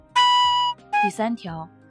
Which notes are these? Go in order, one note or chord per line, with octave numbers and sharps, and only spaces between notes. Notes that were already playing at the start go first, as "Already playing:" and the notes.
B5
G#5